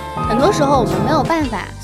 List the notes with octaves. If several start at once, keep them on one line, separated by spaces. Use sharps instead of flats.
D#2 D#6
G#5
C#3 E3 G#3 C4
C6
D#2
C#3 E3 G#3 C4
D#2 D#6